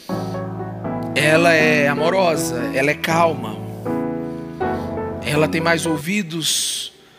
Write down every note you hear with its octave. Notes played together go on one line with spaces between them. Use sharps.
A1 A2 F#3 C#5
C#5
F#4
B1 A2 E3 E4
E4
C#4
E4
B1 B2 F#3 F#4
A4
E2 E3 B3 E4
C#4
A1 A2 F#3 A3
E2 C#3 E3 B3
F#1 E2 E3 A3 F#4
A4
F#2 F#3 B3 B4
B4
B4